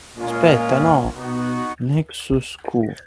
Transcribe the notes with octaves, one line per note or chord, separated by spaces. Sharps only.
A#2 G#3 C#4 F4 A#4
B2 B3 D#4 F#4